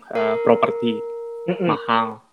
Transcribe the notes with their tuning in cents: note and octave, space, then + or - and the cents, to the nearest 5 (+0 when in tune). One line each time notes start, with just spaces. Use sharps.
A#4 +0